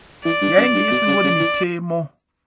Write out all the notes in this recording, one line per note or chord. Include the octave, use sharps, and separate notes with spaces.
E3 D5
G2
F#2
G2
B2
C#3
C#3
E3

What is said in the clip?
yainge isingori mitemo